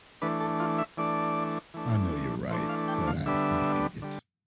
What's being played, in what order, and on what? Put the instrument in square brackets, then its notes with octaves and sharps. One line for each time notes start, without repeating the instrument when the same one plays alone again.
[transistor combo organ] E3 A3 D4 B4
A4
F4
E5
E3 A3 D4 D5
E3 A3 D4
E3 A3 D4 C5
F5
G5
F5
D3 G3 B3 D4 E5
D3 G3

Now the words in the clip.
I know you're right, but I, I hate it.